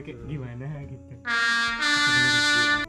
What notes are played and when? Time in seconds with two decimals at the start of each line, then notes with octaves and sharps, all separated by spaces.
1.26 A#3
1.80 D4